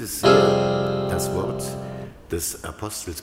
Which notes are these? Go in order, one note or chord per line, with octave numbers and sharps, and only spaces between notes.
F2 C3 G3 G#4 A4 F5